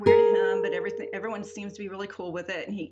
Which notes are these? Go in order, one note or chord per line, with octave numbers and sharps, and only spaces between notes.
G#4 A#4